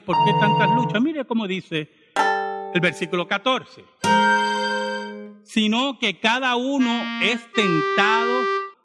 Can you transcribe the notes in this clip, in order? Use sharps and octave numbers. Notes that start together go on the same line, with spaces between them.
D3 E3 A#5
G3 A4
G#3 A#4 C5 G6
A#3
G4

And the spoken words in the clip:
¿Por qué tantas luchas? Mire cómo dice el versículo 14. Sino que cada uno es tentado